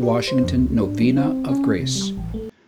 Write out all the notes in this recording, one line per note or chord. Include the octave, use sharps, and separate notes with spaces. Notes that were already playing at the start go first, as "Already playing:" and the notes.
G4
C5
F2
C#2
D4
F#3
C4
C#4
C3
G3
A1
A3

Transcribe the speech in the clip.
Washington Novena of Grace.